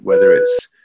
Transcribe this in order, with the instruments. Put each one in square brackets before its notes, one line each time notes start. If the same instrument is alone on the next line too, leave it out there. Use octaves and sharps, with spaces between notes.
[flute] B4